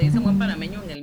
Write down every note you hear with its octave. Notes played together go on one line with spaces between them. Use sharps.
D3
A#3
G3